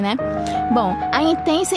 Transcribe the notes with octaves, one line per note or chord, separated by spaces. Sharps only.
D#2 D#3 G#3 D#5
F5
F5
F#5
G#5
G#5
F#5
F5
F#5